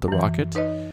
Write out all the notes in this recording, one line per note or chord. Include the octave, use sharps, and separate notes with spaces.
F#2 E3
D#4 B4 C#5 D#5